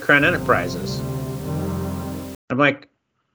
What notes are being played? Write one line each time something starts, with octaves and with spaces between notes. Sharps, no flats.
G1 F2 C3 F3
D2 C3 G3
F2 C3 D#3 G3 C4